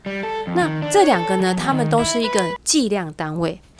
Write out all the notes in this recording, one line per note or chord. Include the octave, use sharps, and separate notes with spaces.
G3
A4
F2
D#3
D4
C#5
A4
F#3
E2
D#3
E4
B4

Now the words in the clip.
那这两个呢，它们都是一个计量单位，